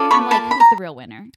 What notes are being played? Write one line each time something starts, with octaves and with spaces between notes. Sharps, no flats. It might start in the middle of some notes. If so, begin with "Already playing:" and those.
Already playing: F4 A4 D5
B5 C#6
A5 B5
B5
A#5